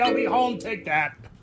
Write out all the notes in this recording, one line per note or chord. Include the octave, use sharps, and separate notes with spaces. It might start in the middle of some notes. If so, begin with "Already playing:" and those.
C#4 E4 A4 A#4 C5 C#5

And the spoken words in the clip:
I'll be home. Take that.